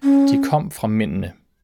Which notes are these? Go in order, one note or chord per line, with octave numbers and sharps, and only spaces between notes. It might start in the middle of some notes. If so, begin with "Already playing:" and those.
C#4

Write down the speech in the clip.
De kom fra mændene.